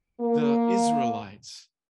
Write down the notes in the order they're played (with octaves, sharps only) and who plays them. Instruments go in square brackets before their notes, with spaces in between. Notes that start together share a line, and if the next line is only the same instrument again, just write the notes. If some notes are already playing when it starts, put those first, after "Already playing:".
[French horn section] A#3